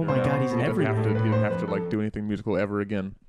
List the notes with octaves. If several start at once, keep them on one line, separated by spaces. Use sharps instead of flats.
B2 C5
C5
A4
A2 G4
A4
B4
C5
F2 B4
A4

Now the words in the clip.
Oh my now. God, he's he an doesn't have everyman. to. He didn't have to like do anything musical ever again.